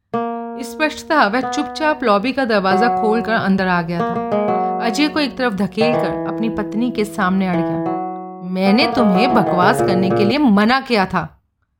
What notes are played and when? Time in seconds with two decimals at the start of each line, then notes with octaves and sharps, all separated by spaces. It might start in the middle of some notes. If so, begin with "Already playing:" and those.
0.14 A#3
1.43 B3
2.71 F#3
3.99 A#3
4.15 A#3
4.32 G#3
4.48 F#3
5.81 D#3
5.93 E3
7.53 E3
7.86 F#3
8.66 B3
8.82 A#3
8.92 A#3
8.98 G#3
9.15 F#3
9.30 E3
9.46 D#3
9.62 C#3
9.79 A#2
10.10 A#2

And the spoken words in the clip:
स्पष्टतः वह चुपचाप लॉबी का दरवाज़ा खोलकर अंदर आ गया था। अजय को एक तरफ़ धकेल कर अपनी पत्नी के सामने अड़ गया। मैंने तुम्हें बकवास करने के लिए मना किया था।